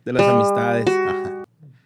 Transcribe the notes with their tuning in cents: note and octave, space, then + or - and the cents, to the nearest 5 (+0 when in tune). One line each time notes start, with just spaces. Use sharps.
G3 +40
F#4 +20